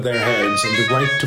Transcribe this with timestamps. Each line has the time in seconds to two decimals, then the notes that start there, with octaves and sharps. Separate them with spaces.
0.12 A#4
0.23 G#4
0.27 F#4
0.43 D#5
0.64 C5
0.73 C#5
0.88 D#5
1.04 C#5